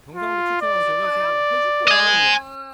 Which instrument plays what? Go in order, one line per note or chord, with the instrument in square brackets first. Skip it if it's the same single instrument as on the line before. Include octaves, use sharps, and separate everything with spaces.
[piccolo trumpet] F4
D5
[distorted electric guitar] D#5 G#5